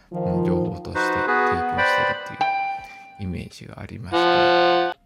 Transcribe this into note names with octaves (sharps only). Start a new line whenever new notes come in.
D#3 F3
D#4 F#4 B4 C5
B3 F#4 G#4 B4
B3
B4 C5 D5 G5 B5
G5
F3 F#5